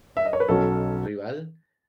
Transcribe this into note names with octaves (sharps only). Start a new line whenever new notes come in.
E5
D#5
C#5
B4
B1 B2 F#3 C#4 A4